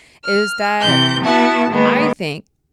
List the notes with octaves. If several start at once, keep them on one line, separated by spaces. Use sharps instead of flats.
F6
C3 E3 G6
B3 E4 F#4 E5 A5
D#3 G#3 A#3 B3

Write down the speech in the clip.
is that I think